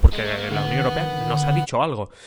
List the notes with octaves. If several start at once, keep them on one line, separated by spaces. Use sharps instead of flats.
G#3
A3
A#3
D3 B3
D3
D#3
D#3
D3